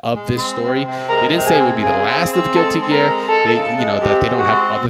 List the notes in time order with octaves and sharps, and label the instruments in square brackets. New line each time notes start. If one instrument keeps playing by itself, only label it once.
[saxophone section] G#3
C4
C3
C3
[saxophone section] G#3 [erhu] A#4
[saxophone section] C3
[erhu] G#4
[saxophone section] C4
[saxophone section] C#3 [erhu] G#4
[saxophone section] C4
C4
[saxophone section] G#3 [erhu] A4
[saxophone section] C4
[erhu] A#4
[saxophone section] G#3
[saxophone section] G#3 [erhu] A4
[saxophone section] C#3
G#3
[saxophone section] C4 [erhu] G4
[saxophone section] G#3
[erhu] F#4
[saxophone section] C4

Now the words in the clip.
of this story. They didn't say it would be the last of Guilty Gear. They, you know, that they don't have other